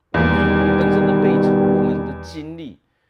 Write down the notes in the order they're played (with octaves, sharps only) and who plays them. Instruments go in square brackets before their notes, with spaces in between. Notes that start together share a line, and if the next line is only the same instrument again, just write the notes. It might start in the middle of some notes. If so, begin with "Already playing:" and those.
[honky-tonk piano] E2 A#3 [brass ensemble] B2 D#3 G3